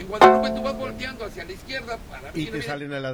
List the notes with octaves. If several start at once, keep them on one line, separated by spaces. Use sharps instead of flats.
A3 F#4 C5